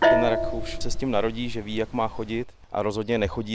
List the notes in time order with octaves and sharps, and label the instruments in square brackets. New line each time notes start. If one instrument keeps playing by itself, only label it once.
[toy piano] E4 F4 C5 D#5 E5